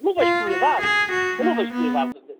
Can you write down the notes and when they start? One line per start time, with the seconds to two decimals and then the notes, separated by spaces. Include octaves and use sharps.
0.20 F4
0.50 F#4
0.80 G#4
1.12 F#4
1.41 A#3
1.72 B3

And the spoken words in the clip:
Não vejo prioridade. Eu não vejo prioridade